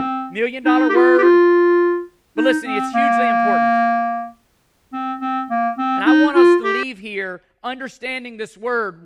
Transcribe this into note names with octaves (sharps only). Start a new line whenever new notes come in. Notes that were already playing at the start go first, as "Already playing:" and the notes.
Already playing: C4
D#4
G4
F4
G4
F4
D#4
C4
A#3
C4
C4
A#3
C4
D#4
F4
G4